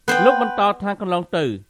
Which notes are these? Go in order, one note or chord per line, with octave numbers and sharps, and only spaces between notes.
B3 B4 C5 G5